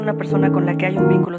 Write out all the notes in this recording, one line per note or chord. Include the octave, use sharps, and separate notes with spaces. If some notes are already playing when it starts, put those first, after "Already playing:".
Already playing: D#3 A3 C#4
D#3 A3 C#4
D#3 F#3 A#3 F4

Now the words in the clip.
una persona con la que hay un vínculo